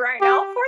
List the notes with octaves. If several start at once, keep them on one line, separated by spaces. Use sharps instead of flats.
G4